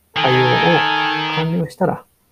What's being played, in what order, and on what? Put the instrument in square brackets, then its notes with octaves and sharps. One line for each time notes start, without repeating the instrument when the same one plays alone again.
[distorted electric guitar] D#3 [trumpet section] A4 G#5